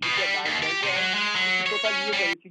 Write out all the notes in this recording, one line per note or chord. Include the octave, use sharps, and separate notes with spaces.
B2
G3
D#2
G4
C3
F#3
G#3
F#3
C#5
C#4
G3